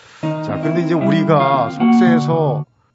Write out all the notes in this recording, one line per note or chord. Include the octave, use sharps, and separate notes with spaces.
D#3 D#4 D#5
C4 D#5
E4 E5
C4
D#5
G3 E4 E5
D#3
F4 F5
C4
A#3 F#4 F#5
D3
D3